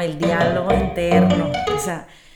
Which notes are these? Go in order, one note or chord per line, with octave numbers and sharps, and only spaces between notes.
G3
C3
C2
F#2
D4
F#5
G#4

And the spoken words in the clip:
El diálogo interno, o sea,